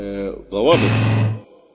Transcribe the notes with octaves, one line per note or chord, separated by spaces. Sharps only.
A2 C3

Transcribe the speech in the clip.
ضوابط